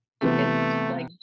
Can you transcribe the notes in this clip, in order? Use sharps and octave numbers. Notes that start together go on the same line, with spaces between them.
C3 E3 A3 B3